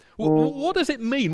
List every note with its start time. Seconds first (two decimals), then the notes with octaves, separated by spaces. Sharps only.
0.23 D#3